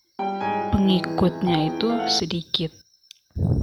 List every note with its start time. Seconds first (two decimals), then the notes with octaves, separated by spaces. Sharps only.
0.19 G3 G5
0.40 G#2 G#5
0.61 G#2
0.82 E3
1.04 E2
1.26 E2
1.47 E2 G5
1.68 E2
1.89 A3 F5
1.99 F#5